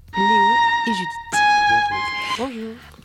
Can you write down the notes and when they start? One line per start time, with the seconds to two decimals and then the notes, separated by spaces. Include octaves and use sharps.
0.15 A#5
1.34 G#5
1.93 C6